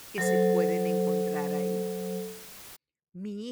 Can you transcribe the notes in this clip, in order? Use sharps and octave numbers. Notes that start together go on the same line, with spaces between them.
F#3 A4 C5